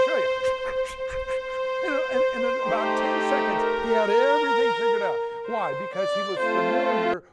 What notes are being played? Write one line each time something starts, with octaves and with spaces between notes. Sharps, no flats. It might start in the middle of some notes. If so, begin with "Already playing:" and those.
Already playing: C5
C5
A3 D#4 G4
A#4
C5
D5
A3 C4 F4 A4 C5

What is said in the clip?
show you. And, and, in about 10 seconds, he had everything figured out. Why? Because he was familiar